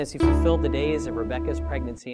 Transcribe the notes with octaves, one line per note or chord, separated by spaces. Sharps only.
D2 E4